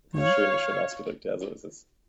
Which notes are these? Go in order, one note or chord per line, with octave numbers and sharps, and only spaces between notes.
C#5 F5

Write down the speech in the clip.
Ja. Schön, schön ausgedrückt, ja, so ist es.